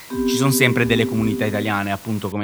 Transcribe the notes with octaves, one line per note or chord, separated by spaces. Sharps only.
B3 C4 G4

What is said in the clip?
ci sono sempre delle comunità italiane, appunto come